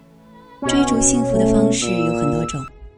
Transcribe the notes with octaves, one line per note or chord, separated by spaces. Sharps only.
B2 C#4
A3
A#2 E6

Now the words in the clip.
追逐幸福的方式有很多种，